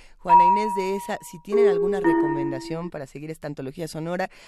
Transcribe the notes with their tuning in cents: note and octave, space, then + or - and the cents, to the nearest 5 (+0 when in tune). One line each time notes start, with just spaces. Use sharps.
A#5 +45
G#4 -40
E4 +25